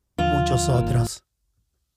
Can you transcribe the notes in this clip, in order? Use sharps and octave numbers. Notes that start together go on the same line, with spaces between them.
D#2 D3 F3 F4
G#1 G2 D#3 A#3